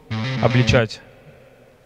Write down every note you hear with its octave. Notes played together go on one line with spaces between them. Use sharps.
A2
C3
A2
C3
A2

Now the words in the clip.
обличать,